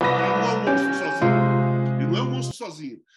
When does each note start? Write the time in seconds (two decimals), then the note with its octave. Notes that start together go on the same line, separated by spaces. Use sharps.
0.01 C2 B4 A#6
0.67 C#4 G4
1.21 C3 G#3 F4